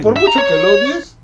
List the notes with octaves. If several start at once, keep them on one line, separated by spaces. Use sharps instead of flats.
E5
A#5
C#5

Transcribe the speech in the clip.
por mucho que lo odies,